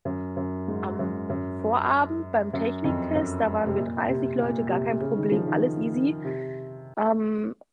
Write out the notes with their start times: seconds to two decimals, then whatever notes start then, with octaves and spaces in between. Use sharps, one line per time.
0.05 F#2
0.37 F#2
0.68 G#2
0.99 F#2
1.30 F#2
2.53 F#2
2.84 F2
3.15 F#2
3.66 C3
3.77 A#2
4.08 C3
4.39 A#2
4.70 C3
5.01 C#3
5.16 D#3
5.32 F3
5.47 D#3
6.24 C3